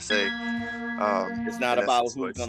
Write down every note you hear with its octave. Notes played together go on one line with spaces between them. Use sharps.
A#3 G#6 B6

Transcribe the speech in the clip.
say. Um, It's not about who's going